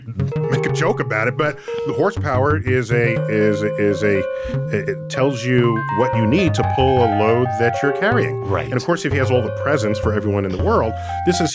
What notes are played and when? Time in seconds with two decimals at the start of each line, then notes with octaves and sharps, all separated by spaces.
0.19 C#3
0.32 D#3 A#4
0.44 G#4
0.52 D#3 G4
0.69 C#3 G#4
0.82 C3
0.96 C#3
1.68 A#4
2.17 G2
2.34 G#2
2.50 G2
2.67 G#2
2.91 C#3
3.04 C#3 C5
3.16 D#3 C#5
3.41 C5
3.66 C5
3.91 C#5
4.04 C#5
4.15 C5
4.54 C#3
4.65 D#3
5.14 C#5
5.58 C3
5.63 C#3 C6
5.76 G6
5.89 A#5
6.01 C5
6.13 A#2 C#5
6.25 G2
6.30 F2
6.38 D#5
6.47 G#2
6.58 G5
6.63 G2 G#5
6.75 F2 G#5
6.88 G5
6.97 G2 F5
7.12 D#5
7.29 D#5
7.46 G5
7.62 F5
7.74 C#5
7.83 G4
7.87 G#4
8.12 A#2 G4
9.11 G2 G#4
9.23 G#2 C5
9.35 G2 C#5
9.46 G#2 C#5
9.58 G2 C5
9.69 G#2 C#5
9.81 G2 C5
10.03 F2
10.09 G2
10.59 F2 C#5
10.84 F5
11.09 G5
11.34 F5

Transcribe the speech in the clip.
be, make a joke about it, but the horsepower is a is is a it tells you what you need to pull a load that you're carrying. Right. And of course, if he has all the presents for everyone in the world, this is